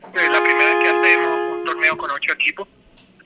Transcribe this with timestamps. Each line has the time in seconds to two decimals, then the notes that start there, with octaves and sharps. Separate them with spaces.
0.17 F4 G#4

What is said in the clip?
la primera vez que hacemos un torneo con ocho equipos.